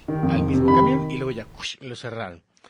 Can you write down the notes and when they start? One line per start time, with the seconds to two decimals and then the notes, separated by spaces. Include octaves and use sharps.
0.08 D#3
0.23 F2
0.39 F2
0.54 C3
0.68 D#3 B5